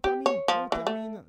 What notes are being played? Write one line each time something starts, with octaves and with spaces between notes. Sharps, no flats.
G4
C#5
F3
E3
A3